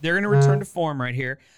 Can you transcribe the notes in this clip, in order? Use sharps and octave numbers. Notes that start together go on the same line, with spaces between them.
C#3